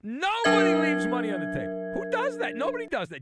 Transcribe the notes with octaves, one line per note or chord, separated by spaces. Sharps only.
F#3 D4 A#4 E5 G#6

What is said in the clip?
Nobody leaves money on the table. Who does that? Nobody does that.